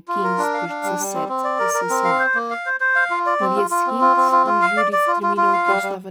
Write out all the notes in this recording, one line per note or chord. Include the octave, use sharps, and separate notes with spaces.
F4
A#4
D4
F5
D4
G3
G3
C4
C4
D5
A#4
A#4
C4
F5
C5
A#3
F5
C5
C5
F5
F4
D5
C4
F4
F4
C4
F4
C4
F4
F4
F5
D5
D5
F4
F4
F4
F5
G3
G3